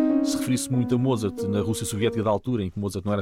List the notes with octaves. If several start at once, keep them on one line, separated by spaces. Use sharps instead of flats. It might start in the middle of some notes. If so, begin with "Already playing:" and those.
Already playing: C4 D#4
C#4
B3
A#3
A#3